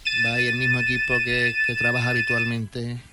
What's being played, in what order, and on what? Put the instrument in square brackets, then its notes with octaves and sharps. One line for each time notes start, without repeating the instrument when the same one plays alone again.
[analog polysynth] A6 D#7 E7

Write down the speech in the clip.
Va ahí el mismo equipo que, que trabaja habitualmente.